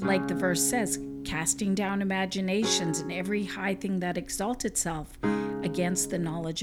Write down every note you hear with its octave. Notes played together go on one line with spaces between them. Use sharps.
C#3 G#3 C#4
F#3 C#4 G#4 C#5
C#3 G#3 D#4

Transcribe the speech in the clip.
like the verse says, casting down imaginations and every high thing that exalts itself against the knowledge